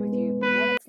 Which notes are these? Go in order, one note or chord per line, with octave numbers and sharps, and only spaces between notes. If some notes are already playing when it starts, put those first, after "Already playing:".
Already playing: G#3 B3
B3
B3 B4